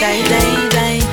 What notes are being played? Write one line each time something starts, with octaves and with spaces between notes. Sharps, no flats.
F2 C3 E3 A4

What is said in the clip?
Die, die, die.